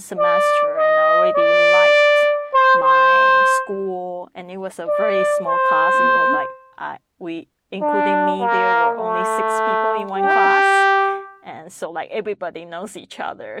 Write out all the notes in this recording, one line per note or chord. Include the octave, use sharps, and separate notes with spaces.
D5
D#5
D5
C5
C5
D5
C5
D4
A#3
A3
G4